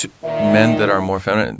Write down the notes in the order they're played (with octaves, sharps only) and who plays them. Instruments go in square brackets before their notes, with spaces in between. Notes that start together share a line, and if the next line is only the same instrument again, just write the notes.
[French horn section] A#2 D#3 [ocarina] E5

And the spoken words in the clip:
men that are more feminine.